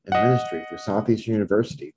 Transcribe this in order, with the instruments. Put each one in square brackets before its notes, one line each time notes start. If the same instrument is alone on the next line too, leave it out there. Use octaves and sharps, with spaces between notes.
[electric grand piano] D#5 F#5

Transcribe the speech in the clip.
in ministry through Southeastern University